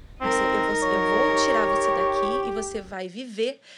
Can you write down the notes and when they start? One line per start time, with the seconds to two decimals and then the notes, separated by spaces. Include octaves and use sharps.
0.21 C4 D#4 A#4
0.83 F#3 C#5
1.30 G4